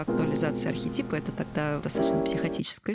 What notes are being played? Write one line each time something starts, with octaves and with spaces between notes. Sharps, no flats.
B2 G#3 C4 F4 A#4
G3 A#3 C#4 E4 G4